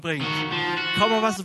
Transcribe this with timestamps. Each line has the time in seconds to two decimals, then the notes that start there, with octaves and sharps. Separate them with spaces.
0.21 D#3 F#4
0.53 F3
0.78 F#4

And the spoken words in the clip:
bringt. Komme was